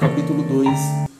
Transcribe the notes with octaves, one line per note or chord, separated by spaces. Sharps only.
C#3 E3 A#3 D4 A4 C#5
D2 D3 A3 D4 G5 A#5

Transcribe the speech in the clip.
capítulo 2,